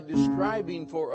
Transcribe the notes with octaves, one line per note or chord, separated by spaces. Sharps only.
C#3